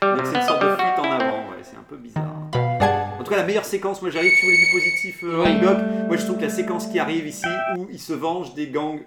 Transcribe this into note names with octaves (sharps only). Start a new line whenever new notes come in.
G3
C3
B3
D#5
G3
F#4
E4
C4
D#3
B2 F5 B5
G2 G#4 D5 F#5 A5 G#6
C#7
G3 A3
E5 G5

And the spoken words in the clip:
Et donc c'est une sorte de fuite en avant, ouais, c'est un peu bizarre. hein. En tout cas, la meilleure séquence, moi j'arrive, tu voulais du positif euh, Oui. Gok. Moi je trouve que la séquence qui arrive ici, où ils se vengent des gangs